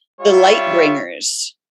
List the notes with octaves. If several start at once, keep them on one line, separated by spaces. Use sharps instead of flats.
G3 F4 C#5 E5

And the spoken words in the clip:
the light bringers